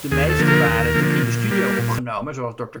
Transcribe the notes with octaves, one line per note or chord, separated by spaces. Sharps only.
D#2 G#4
A4
D3 F3 A#3
A#4
D#2
D3 F3 A#3
A#2
G3 A#3
A#2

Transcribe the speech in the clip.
De meeste waren natuurlijk in de studio opgenomen, zoals Dr.